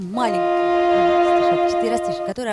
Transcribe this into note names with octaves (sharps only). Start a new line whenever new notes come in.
F4 D#5